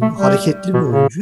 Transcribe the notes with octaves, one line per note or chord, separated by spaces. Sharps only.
A3
G3
B2
C#3